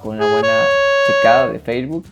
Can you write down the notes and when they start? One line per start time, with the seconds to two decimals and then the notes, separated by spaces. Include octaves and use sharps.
0.20 G#4
0.43 C#5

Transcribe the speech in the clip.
con una buena checada de Facebook